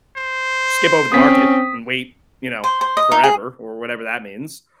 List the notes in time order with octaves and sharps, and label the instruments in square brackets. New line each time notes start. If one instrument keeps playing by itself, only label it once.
[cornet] C5
[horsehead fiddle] C4 [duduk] C#4 [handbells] D#6 B6
[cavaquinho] C5
C5
D#5
D#4
G#4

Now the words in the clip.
skip over the market and wait, you know, forever or whatever that means,